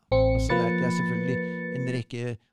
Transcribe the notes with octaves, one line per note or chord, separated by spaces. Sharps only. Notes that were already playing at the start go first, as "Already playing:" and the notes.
A1 C4 C#7
F3 A#3 B4 A6 C#7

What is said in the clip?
Og sånn er, det er selvfølgelig en rekke